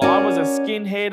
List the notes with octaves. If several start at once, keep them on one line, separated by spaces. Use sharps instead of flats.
C#4 F#4 A#4 D5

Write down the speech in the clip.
I was a skinhead.